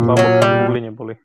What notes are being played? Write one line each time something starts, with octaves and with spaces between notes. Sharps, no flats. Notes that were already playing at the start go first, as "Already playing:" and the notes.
Already playing: A#2
F#3 C#4
G3